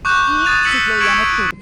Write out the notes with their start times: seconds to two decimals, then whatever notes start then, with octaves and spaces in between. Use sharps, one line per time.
0.05 C#6 D6 F#6 G6 E7
0.45 D#6 G#6 A6 D#7 F7
0.64 E6 B6 C#7 F#7
1.00 C#6 G#6 C#7 D7 E7 F#7